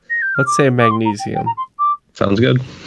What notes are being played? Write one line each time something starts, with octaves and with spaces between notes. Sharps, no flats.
A#6
G6
F6
D6
D6
C6
A#5
G5
G5
A#5
C6
D6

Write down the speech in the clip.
let's say magnesium. Sounds good.